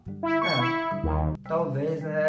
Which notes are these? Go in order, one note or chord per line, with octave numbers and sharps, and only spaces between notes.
E4
C#6
E4
D#2